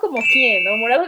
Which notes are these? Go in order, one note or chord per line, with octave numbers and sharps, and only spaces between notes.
C#7 D7 E7 F7